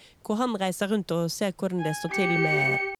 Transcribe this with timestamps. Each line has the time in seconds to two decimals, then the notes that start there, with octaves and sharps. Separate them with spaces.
1.79 G#5
2.11 G4 C#7